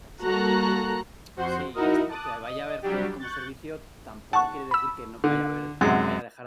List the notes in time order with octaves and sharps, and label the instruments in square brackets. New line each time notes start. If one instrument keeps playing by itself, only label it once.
[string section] G3 A#3 F#4 A4 A#5 F#6
[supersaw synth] F2 F#4 C5 F#5 C6
D#4 E4 F#4 A#4 D#5
A5 D6 D#6 F#6
D#5
F#3 G3 D4 G4
C#6 F#6 G6 A6
[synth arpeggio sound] F#5 [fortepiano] A5 C#6
[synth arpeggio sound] B5 E6
[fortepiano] D3
[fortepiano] F#2 C3 G#3 [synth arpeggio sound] F#5